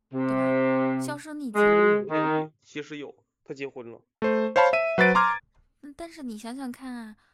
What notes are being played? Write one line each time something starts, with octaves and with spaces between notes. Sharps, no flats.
C3
G#3
D#3
A3 C5
C5 C#5 F5 A5 B5
E5 D#7
F#3 B4 C5 A6 D7
A#5 C6 D6 F6 G#6